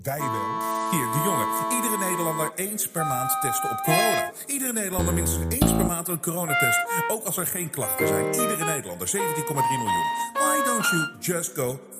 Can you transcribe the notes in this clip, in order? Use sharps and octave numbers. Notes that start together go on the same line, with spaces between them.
A3 E4
G5 D#6
F4 E5 G#5
E2
A1
F5
A#4
C4
D#3 G3 C7
D#5
G#4
A#4
A#5
A#5
C#5
F6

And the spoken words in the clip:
Wij wel. Hier, de jongen. Iedere Nederlander eens per maand testen op corona. Iedere Nederlander minstens eens per maand een coronatest. Ook als er geen klachten zijn. Iedere Nederlander, 17,3 miljoen. Why don't you just go